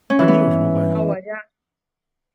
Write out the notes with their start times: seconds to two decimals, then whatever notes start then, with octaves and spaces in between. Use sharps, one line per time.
0.10 C#4
0.19 E3
0.28 B3